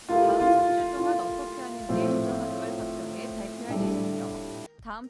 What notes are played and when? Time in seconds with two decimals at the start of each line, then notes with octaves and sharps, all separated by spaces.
0.09 A3 E4 F4 G4 A#4
0.40 F4
0.99 F4
1.89 A2 F3 C4
3.68 A2 G3 D4 A4